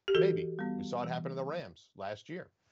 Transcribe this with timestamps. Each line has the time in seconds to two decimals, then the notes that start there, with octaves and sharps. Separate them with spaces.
0.08 G4
0.15 E3 F#4 A4
0.59 G3 B3
1.03 E3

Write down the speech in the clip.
Maybe. We saw it happen to the Rams last year.